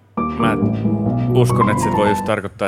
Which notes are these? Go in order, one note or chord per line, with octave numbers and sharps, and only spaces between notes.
D#2 D6
D3 G3 A#3 D6
A1
A2 E3 G#3
B1
B2 F#3
G1 C#6
C6
F2 D3 B5
A#5
G1 A5
A5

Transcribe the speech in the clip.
mä uskon, että se voi just tarkoittaa,